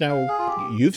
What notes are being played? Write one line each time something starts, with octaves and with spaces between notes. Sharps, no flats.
F5
G#4
F4
G4